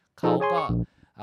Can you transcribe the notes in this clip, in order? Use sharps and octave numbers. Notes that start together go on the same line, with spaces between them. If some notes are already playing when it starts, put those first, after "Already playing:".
F3 D#4 G#4 A4
G#4 C#5 G#5 C6
C#6
A#1